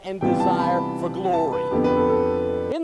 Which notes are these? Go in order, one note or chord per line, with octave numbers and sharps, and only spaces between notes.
C3 E3 G3 B3 F4 G5
A5
B5
A5
B4
F2 D3 F3 B3 G4
B4
A4
A4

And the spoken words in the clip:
and desire for glory. Isn't